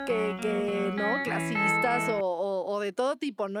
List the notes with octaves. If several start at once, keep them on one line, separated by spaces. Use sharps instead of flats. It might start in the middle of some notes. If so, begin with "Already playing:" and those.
Already playing: C#4
F#3
A#3
F#3
C#4
E3
G#3 A4
E3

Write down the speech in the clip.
que, que ¿no? Clasistas o, o de todo tipo, ¿no?